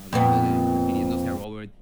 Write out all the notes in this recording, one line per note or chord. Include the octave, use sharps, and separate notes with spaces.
F2 A#2 B3